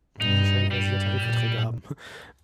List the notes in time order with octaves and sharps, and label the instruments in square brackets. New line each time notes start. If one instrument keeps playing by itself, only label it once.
[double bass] G2 [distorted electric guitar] D#4
[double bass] G2 [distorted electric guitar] G3
[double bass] A#2